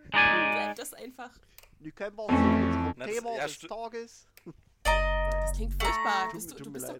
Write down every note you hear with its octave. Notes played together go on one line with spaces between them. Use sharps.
G#3 D#4 D5 G#5
F2 E3 A3 C#4
F#1 D5 D#5 A#5
A3 A#5